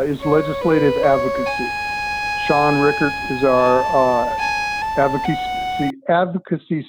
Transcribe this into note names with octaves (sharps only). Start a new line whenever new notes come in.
C#5
B4
C#5
G#5
A5
G#5
A5
F#5